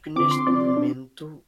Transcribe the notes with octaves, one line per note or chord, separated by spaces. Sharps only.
D3 F3 C4 D6
C6
C3 F3 C4 D5
D4